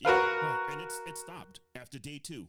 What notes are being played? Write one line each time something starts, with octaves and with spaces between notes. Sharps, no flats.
F#4 A#4 B4 F5